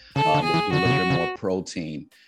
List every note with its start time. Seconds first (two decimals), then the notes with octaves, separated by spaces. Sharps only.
0.16 C#3 A4
0.34 D3
0.44 G#4
0.54 E3
0.72 D3 F#4
0.85 B2
0.92 C#3
1.10 C#3